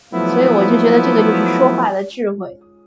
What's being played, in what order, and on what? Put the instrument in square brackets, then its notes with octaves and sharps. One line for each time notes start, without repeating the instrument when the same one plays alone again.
[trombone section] F3 F#3 A3 B3 E4